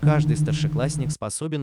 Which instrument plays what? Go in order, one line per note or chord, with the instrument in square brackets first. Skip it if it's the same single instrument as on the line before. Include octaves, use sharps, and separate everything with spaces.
[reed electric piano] D3 D#3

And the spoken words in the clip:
каждый старшеклассник способен